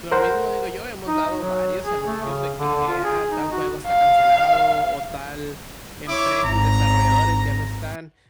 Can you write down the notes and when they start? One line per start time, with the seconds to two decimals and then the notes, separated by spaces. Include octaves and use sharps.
0.12 A#4 C5 F#5
1.08 D#4
1.35 F#3
1.84 G#4
2.07 A3
2.22 C#3
2.60 D3
2.75 D3
2.88 F4
3.04 G#4
3.31 D#4
3.52 F#4
3.87 F5
6.07 E4 C#5 D6
6.44 G#1 A#5